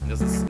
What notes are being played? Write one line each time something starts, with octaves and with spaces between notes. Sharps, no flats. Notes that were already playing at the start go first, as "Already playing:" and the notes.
Already playing: C#2
F#3 A3